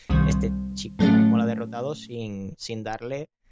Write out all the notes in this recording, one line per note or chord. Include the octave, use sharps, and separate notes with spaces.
C2 C3 D#3 G3
A2 F#3 A3 C#4